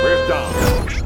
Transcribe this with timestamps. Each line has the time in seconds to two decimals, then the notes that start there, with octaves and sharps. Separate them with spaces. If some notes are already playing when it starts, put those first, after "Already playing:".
Already playing: C5
0.49 B4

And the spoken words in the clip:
Where's Dom?